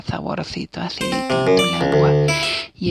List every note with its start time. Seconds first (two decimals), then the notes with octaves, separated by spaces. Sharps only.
1.01 C5
1.12 C4
1.30 C3
1.47 F#2
1.59 D5
1.81 C#2
1.92 D2
2.28 E4
2.43 E5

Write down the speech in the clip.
saborcito acidito en tu lengua y